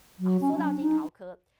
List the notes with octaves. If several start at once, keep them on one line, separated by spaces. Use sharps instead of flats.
F#3
C#4
D4
D#4